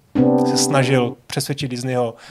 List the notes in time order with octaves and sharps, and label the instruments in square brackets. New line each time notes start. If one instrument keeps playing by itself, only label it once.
[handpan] C3 B3 C4 D4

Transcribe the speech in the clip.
se snažil přesvědčit Disneyho,